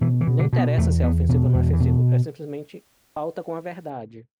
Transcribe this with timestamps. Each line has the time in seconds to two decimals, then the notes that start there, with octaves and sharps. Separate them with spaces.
0.01 B2 E3
0.21 E3
0.27 B2
0.39 D3
0.53 B2
0.58 B3
0.78 E2 A3
1.03 E2 B3
1.29 B2 E3
1.54 E2
1.73 E3
1.80 B2